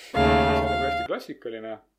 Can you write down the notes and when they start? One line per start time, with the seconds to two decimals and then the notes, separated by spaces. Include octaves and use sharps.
0.15 D#2 C#3 A3 F5
0.66 F5